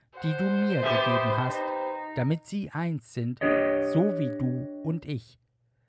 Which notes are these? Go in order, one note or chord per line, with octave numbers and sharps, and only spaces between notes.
C5 F#5
B3 C4 G4 E5
D#4
D4 G4 C#5 D#5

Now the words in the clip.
die du mir gegeben hast, damit sie eins sind, so wie du und ich.